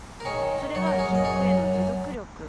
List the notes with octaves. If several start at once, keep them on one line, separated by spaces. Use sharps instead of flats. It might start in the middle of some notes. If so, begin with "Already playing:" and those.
A#4
D#3 G#4 C#5
D#3
D#3
F#2 C#5
F#2 A#4
G#4 C#5
F#2
D#5
F#2 G#4 C#5
F#2
F#2
F#2